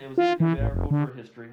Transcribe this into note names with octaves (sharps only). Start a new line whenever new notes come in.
F4
E3
A1
F1
D3